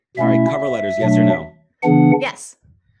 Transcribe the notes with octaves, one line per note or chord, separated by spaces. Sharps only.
B2 A3 C#4 E4 E5
B2 F#3 A3 D4
C#3 E3 B3 D4 F#5